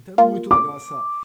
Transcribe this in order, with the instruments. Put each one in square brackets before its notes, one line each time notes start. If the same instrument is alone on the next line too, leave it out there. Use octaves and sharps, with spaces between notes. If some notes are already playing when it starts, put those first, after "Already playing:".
[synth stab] A#3 F4
[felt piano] D6